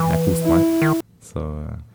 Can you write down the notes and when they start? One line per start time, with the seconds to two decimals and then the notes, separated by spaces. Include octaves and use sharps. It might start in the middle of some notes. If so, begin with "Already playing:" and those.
Already playing: E3
0.43 E4
0.82 D#3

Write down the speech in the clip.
Jeg koste meg. Så uh.